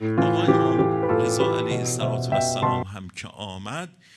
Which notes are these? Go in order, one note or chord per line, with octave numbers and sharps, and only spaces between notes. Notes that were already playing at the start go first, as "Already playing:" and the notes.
Already playing: A2
E3 F4
E3 G4
E3 G4
B4
A2 F4 A4
E3 G4 B4
B2
B2 C5 E5
B2 E5 G5
B2 A5 C6